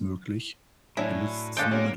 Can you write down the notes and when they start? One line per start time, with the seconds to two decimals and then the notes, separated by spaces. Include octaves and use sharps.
0.97 A2 F#3 C#4 D4 E4
1.57 A#2 G#3 D4 A4 F5 G5
1.71 G#3 A#3 C#4 F#4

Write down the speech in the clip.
möglich. Ihr müsst es nur mit